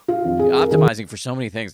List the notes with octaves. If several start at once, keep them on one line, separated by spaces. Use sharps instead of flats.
F4
F2
G#4
A#4
D#3 G#4